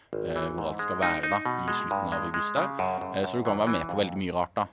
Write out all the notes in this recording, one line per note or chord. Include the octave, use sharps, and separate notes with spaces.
G#1
E3
G#2
G#3
D#4
D#4
B2
G#3
G2
G#3
G#3
C#3
F#2
F#2
F#2
E3
E3
F2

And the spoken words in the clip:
eh, hvor alt skal være da, i slutten av august der. Eh, så du kan være med på veldig mye rart da.